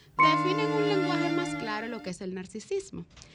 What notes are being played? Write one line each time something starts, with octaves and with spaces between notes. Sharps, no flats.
D#3 D4 F5 C6 C#7